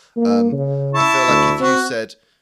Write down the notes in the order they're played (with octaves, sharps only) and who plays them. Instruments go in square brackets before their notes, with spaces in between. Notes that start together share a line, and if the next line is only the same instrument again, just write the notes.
[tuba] A#3
C#3
[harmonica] E4 A5 C#6
[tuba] D2
[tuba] C4 [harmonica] F#4